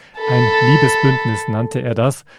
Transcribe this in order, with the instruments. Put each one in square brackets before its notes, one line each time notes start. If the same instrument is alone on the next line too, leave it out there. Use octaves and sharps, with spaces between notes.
[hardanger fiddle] A4 B5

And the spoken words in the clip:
Ein Liebesbündnis nannte er das,